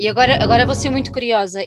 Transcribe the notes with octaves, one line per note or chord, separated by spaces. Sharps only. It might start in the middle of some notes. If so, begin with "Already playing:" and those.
G#1 F#2 A#2 C#3